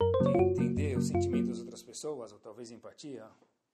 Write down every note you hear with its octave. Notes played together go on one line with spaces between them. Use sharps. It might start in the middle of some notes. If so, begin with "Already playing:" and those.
F#2 A#4
C5
C#3 F#3 A#3
C#5
F4
F#2 F#4
C#3 F#3 A#3
F#2
C#3 F#3 A#3
F#2 F4
F#3 A#3